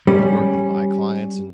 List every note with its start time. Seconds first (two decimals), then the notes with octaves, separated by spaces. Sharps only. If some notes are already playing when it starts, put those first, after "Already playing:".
0.07 G3 C#4